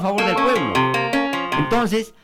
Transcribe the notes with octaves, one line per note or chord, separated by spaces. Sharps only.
A#3 A4
C#4
F3
C3
A#3
C#4
F3
C3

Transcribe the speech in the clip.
favor del pueblo. Entonces,